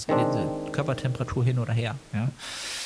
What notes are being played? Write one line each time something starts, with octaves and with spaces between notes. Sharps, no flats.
D#3 G#3 C4 D4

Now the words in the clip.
Geht Körpertemperatur hin oder her. Ja.